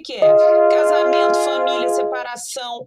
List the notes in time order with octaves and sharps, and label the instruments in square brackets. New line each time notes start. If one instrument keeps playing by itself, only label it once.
[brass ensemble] F4 G#4 [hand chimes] D#5